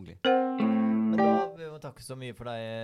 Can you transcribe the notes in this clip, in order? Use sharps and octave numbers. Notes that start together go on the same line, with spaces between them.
C4 A#4 C5 F#5
A2 A3
G4 D5 G5